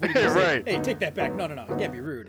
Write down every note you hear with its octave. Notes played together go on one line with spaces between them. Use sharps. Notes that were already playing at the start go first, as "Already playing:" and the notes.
D2 D3 F#3 B3 D#4
D2 D3 F#3 B3 D#4
D2 D3 F#3 B3 D#4
D2 D3 F#3 B3 D#4